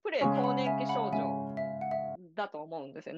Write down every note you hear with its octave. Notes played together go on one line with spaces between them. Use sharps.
C#3 G#3 C#4 G#5 C#6
F#5 B5
E5 G#5
F#5 B5
C#3 G#3 C#4 E5 G#5
E5
F#5
E5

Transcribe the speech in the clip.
プレ更年期症状だと思うんですよ。